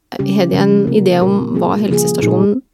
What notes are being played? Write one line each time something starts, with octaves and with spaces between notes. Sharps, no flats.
C#3 G3 C#4 G4
C#3 F3 G#3 C#4
C3 F3 A#3 F4 A#4
A#2 G3 C#4 G4 A#4
G3 A#3 F4 G#4
C#3 F3 A#3 F4 G#4
A#2 G#3 D#4 G#4